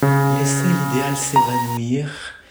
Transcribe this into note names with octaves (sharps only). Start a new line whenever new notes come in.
C#3
A#5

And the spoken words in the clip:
laissez l'idéal s'évanouir,